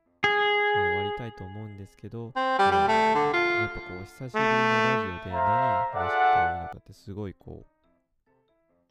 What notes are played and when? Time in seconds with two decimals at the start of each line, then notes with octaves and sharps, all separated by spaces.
0.24 G#4
2.36 C4
2.59 G3
2.72 G3
2.88 A3
3.15 D3
3.33 F4
4.35 A3
5.32 C5 E5 F5 A#5
5.95 F4 G#4 A4 D5 E5 F#5